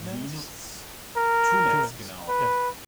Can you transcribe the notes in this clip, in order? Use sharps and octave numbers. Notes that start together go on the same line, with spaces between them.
A#4
B4